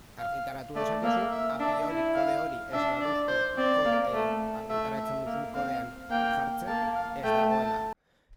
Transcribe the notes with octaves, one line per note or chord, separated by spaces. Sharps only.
F5
A3 D5
A#3 E5
E5
D4 E5
E4
F5
D4 E5
D5
C5
C4 D5
A#3
A3
A3 E5
E5
A#3
C4 F5
A#3 G5
A#3 A5
F5
A3 G5
A5